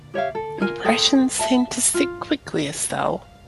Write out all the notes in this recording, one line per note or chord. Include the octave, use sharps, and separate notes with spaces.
G4 C#5 E5 F5
A4
F4 A#4 G#5
G#4 A4 C5 G5
E5 A5
F4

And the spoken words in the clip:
Impressions tend to stick quickly, Estelle.